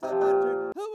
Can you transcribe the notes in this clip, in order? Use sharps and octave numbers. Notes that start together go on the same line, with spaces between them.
C3
F3
A#2